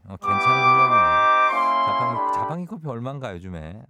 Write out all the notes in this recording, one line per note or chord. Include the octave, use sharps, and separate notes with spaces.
G3 B3 E4 G4 D6
C4 D#4 G4 D6
A#3 C#4 E4 C6
A3 D4 G4 B5